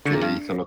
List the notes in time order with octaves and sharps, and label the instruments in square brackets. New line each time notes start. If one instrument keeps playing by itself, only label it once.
[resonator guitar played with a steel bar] D3
A#2
G2